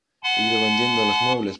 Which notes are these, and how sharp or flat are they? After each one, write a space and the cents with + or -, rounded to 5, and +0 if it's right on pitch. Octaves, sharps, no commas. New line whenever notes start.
F#5 +0 A5 -45 C6 -40